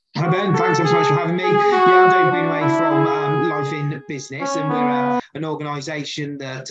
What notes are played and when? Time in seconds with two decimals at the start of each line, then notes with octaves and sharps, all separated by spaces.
0.24 F#4
0.54 A4
0.84 G#4
1.43 G#4
1.72 F#4
2.31 D4
2.61 E4
2.91 G#4
4.40 C#4
4.69 B3